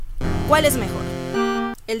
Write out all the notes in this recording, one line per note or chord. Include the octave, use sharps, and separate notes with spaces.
A1 F2 G#2 C3 F3
A#3 G4 F#6